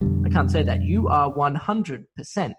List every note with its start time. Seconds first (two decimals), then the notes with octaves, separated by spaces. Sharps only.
0.01 F2 B2 D3 G3